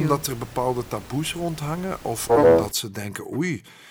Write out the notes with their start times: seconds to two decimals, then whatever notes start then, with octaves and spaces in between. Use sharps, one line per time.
2.30 A#2
2.36 D3
2.43 E2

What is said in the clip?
omdat er bepaalde taboes rondhangen. Of omdat ze denken, oei,